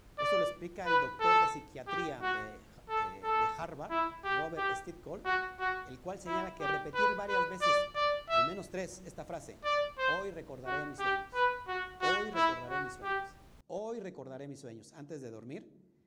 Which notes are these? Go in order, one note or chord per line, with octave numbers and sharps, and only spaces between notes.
D5
B4
A4
G4
F#4
A4
A4
E4
G4
G4
F#4
F#4
E4
G4
B4
B4
D5
D5
E5
D5
C5
F#4
G4
B4
F#4
F#4
E4
F#4
G4